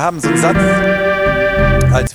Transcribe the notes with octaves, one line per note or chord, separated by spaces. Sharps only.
E3 A#3 F4
F#3 G4 D5
C4
E1 C2